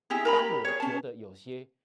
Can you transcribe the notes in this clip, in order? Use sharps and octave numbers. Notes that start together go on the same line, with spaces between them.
D#4 E4 G4 G#4
A#4 A#5 B5
G4
G#4 C#5
C#4 A5